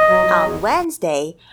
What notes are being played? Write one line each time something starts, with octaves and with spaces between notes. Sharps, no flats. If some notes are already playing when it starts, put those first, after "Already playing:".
Already playing: D#5
F#3
F#3
E2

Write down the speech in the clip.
On Wednesday,